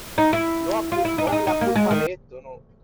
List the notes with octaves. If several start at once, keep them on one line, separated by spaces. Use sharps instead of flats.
D#4
E4
F4
E4
D#4
D4
D#4
D#4
A#3
G#3
D#3